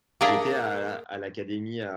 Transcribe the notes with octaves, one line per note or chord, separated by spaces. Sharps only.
A#3 D4 G#4 D5 E5 A#5